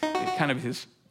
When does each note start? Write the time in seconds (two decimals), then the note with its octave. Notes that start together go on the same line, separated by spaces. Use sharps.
0.03 D#4
0.15 F#4
0.27 F#4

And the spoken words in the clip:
eh, kind of his,